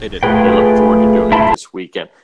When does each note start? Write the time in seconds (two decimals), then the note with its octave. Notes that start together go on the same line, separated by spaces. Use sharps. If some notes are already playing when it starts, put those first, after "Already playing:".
0.23 A3 F4 G#4 B4 G5
1.32 E4 A5 B5 C6